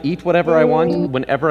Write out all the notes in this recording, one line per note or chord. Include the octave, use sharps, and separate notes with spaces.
B3
F3 D4